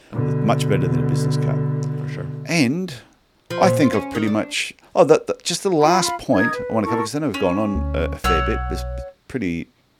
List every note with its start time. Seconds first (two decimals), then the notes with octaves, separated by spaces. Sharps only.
0.13 B2 D3
3.50 F3
3.63 A#2
3.80 F4
3.93 C#4
4.15 D#3
4.27 D4
5.80 F4 B5
6.34 D#4 A#4 D#6 G#6
6.52 B4
6.83 E4 A4 A#4 C#6
7.34 C#4
7.75 D2
8.24 B1 C#5 F#5 E6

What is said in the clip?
it's much better than a business card. For sure. And I think I've pretty much. Oh, the, the, just the last point I want to cover because then I know we've gone on a, a fair bit. It's pretty.